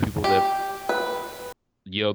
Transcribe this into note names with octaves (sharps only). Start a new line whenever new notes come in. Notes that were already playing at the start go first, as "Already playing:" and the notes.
G4
B4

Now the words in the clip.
people that yell